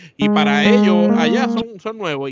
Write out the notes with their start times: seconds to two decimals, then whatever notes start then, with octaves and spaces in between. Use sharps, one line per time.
0.21 G#3
0.65 G#3
1.09 A#3